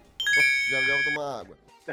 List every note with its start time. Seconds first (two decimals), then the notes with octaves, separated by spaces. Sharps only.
0.20 G7
0.27 G#6
0.33 C#7
0.40 D7